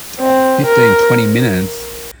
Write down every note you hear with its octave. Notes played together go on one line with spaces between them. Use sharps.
C4
A#4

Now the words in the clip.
oh, 15, 20 minutes.